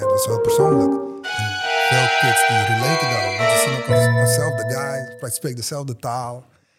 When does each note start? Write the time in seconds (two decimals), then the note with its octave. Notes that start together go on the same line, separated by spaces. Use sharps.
0.02 C5
0.30 A#4
0.47 A#4
0.60 G4
0.72 C#4
1.24 F#5 G#5 F#6
1.63 A#4 E5 F5 G5
2.79 E4 F#4 B4 E5 C7 D7
3.39 A3 A#3 D5 E5 A#6 D7
3.89 A#2 B4 E5 A6